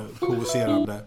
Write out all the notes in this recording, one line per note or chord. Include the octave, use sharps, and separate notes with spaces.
F4 F#4 C#6
B4 E5
D4 E4